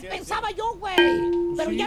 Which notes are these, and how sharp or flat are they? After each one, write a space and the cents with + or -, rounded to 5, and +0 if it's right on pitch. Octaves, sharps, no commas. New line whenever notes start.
F4 -15